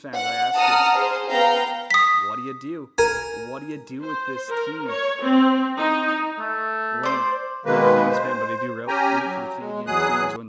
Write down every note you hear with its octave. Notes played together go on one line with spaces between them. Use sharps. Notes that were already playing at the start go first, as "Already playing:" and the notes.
F#5
F#5 A5 A#5 D#6 F6
G#4 C5
B3 F5 G5 A#5
D#6 B6
A#4 G#5
C5
A#4
C#5
C4
D#4
A3
C5 D5
B2 D#3 G#3 A#3 B4
C5
C#4 G4 G5 G#5 A#5
F#3
G#3
E2 F#3 G#4 D#6 F#6